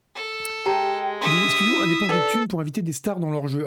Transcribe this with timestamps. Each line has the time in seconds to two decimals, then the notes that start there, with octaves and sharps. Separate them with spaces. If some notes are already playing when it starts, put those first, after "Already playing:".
0.15 A4
0.66 G#3 G4 G5 A5 A#5
1.21 D4 G4 E5 C6 D#6
1.66 E4
2.09 D#4 A4 B4 D5